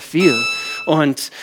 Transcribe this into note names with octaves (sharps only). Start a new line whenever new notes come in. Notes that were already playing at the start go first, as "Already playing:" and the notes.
E6